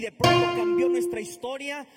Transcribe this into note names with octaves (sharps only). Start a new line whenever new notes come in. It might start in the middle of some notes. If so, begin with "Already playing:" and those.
F4